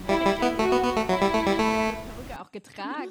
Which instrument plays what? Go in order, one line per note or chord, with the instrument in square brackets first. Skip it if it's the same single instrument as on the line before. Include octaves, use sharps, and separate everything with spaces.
[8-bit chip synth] G3 [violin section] E4
[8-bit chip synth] G3
B3
[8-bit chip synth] A3 [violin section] F#4
[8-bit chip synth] B3
B3
A3
[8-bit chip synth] F#3 [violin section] E4
[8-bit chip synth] G3
A3
G3
A3